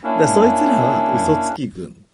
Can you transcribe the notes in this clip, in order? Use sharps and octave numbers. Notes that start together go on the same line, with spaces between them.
A#3 C#4 D4 E4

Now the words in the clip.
だそいつらは嘘つき軍